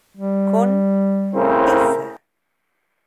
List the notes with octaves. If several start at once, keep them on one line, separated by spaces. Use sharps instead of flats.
G3
A2 C#3 C4 E4 A#4 C5